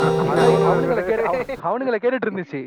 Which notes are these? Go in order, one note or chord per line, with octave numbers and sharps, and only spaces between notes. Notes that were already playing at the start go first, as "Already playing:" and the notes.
Already playing: C3 E3 A#3
C3 E3 A#3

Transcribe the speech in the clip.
அவனுங்களை கேட்டு அவ- அவனுங்களை கேட்டுட்டு இருந்துச்சு.